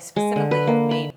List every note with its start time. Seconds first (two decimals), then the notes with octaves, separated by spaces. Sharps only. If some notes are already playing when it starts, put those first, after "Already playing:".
0.16 G#3
0.36 D3
0.51 B4
0.67 A#3
0.91 B5